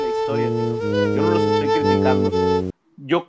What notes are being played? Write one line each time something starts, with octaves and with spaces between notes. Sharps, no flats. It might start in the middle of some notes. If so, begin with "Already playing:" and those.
Already playing: A4
A#2
G#2 A#4
B4
A#4
A4
G2
F#2 A4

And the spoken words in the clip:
la historia, Tinoco. Yo no los estoy criticando. Yo